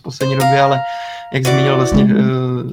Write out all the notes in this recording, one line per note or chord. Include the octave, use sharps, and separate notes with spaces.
C5
F5 A#5
E3 F#4 D5
G#3 A3